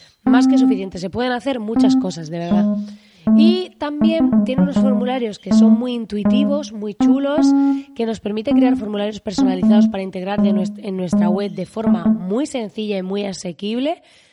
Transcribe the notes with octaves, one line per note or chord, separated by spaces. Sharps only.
C4
C4
G#3
A3
A3
C4
A3
G#3
F#3
G#3
A3
G#3
C4
C#4
C4
C#4
C4
A3
G#3
G#3
A3
A3